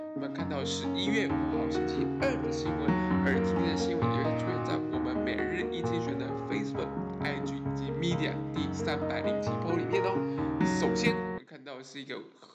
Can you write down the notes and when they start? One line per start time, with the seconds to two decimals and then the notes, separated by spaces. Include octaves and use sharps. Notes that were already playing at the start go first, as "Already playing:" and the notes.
Already playing: D#4
0.16 C#3
0.38 F#2
0.61 A#3
0.84 C#4
1.07 C#3
1.30 D#2
1.52 A#3
1.75 F#4
1.97 C#3
2.20 D#2
2.43 A#3
2.65 D#2
2.88 F#3
3.11 F#2
3.34 A#3
3.56 C#4
3.79 A#3
4.02 A#2
4.25 D#4
4.47 F#4
4.70 D#3
4.93 D#2
5.15 G#3
5.39 F#4
5.61 A#3
5.84 A#2
6.07 C#4
6.29 G#4
6.52 C#3
6.74 C#2
6.97 F#3
7.20 C#2
7.43 C#3
7.65 C#2
7.88 A#3
8.11 C#2
8.34 D#3
8.56 F#2
8.79 A#3
9.02 D#4
9.24 G#3
9.46 A#2
9.70 F#4
9.93 A#4
10.15 C#3
10.38 D#2
10.61 F#3
10.83 A#3
11.06 F#3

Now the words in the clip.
我们看到是一月五号星期二的新闻，而今天的新闻也会出现在我们每日一经济学的 Facebook、IG 以及 Media 第三百零七 po 里面哦。首先，我们看到是一个